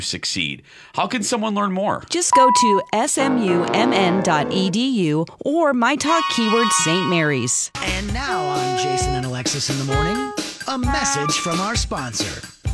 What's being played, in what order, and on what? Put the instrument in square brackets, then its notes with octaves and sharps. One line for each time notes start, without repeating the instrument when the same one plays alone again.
[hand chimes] B5
[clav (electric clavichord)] G#2 C#5 A5 [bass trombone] D#3 [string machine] D#4 F4
[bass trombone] A#2 [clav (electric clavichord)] C#3 F#3
[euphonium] D#2 [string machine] C5 C#5 A5
[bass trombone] D#2 [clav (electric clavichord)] D3 [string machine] A3 A#4 [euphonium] B3
[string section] A#5 C#6 D#6 F#6
[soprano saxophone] F#4
[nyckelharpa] G#4
[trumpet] C#4
D6